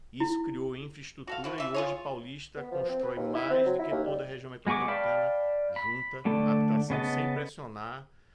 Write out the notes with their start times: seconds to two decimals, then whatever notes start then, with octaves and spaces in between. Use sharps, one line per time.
0.20 E4
1.27 F#4 A4 F5
1.44 F3 E4 F#4
1.58 E3 E5
1.74 F4 G#4 C#5
2.57 B3
2.71 F3
2.89 C4
3.03 B4
3.17 D#2
3.35 E4
3.50 C4
3.66 F#3
3.79 E4
3.91 D#2
4.05 G3
4.67 G#3 B3 G#4 C#6 D6
4.88 D5 F5 G5 A5 B5
5.76 B5
6.25 D3 A3 D4 A4
6.90 C#3 B3 D#5 A5